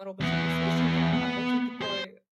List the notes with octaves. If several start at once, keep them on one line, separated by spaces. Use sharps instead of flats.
E2 B3
B3
C5